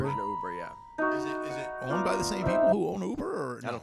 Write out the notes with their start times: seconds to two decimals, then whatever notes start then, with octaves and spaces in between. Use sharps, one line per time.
0.04 A#5 B5
0.98 D#4 F#4
1.50 F#5
1.89 B3 F4 D5 A#5
2.42 C4 D#4 C5 E5